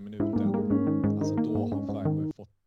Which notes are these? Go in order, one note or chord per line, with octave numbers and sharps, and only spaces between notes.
G#2 E4
G#2 A#3
G3
G#3 A#3
G#2 C#4
D#3
G#2
D#3 D#4
A#3
G#2
G#2 C#4
G#2
D#3